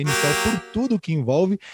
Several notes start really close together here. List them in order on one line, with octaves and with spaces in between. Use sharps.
F#3 A#3 G4